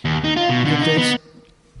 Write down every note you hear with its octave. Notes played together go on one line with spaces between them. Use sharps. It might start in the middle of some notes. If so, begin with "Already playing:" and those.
D#2
D#4
F4
B2
D3
D#4
B3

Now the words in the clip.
Y entonces,